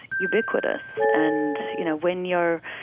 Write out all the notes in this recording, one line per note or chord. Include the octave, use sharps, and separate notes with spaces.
G6
A4 C#5 G#5 A6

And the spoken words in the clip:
ubiquitous, and you know, when you're